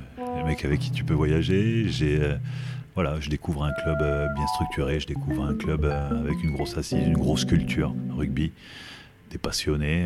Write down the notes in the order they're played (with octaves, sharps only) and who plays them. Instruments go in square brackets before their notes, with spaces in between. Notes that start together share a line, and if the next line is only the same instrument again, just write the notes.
[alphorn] B3
[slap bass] B2 D#3 E3 C#4
[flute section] E5 F6
F#5 A5 B5
A4 B4
[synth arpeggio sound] C#3
D#4
A3
F#3
D#2
G5
A#3
F3
C#7
F4
[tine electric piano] C3 F#3 G3 B3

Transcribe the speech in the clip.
les mecs avec qui tu peux voyager. J'ai voilà, je découvre un club bien structuré, je découvre un club avec une grosse assise, une grosse culture rugby, des passionnés.